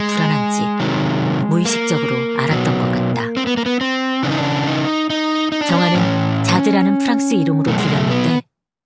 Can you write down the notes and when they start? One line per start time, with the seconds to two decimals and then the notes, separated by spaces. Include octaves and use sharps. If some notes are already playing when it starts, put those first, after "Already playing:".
Already playing: G#3
0.80 C3 D#3 F#3
1.65 A#3
2.51 B2 F#3
3.37 C4
3.47 B3
3.57 A#3
3.66 B3
3.81 C4
4.23 C#3 E3 D4
4.30 D#4
4.38 D4
4.67 D#4
5.10 D#4
5.52 D#4
5.61 D4
5.69 C#4
5.76 D4
5.95 A2 E3 C#4
7.67 B2 F#3 A3
7.79 G#3
7.92 A3
8.10 B3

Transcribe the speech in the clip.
불안한지 무의식적으로 알았던 것 같다. 정아는 자드라는 프랑스 이름으로 불렸는데